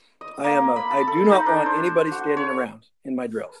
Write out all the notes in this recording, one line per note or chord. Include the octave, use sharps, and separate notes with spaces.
D#5
A#3
B5
A5
A4
D#4
D4
C5
F#4
C#5